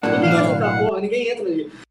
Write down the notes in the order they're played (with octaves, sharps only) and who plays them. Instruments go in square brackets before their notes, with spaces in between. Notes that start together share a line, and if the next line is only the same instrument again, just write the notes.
[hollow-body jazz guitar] B1 A2 F#3 A#3 D4 [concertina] F#5
[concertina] F5
F#5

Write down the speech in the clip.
Ninguém Não. entra naquela porra, ninguém entra ali.